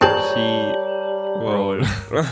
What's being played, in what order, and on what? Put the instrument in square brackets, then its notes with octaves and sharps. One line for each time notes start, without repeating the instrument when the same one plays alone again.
[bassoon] G3 [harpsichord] C4 G#4 [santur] A#4 C#5 [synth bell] A5 G6 F#7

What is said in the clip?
G Roll.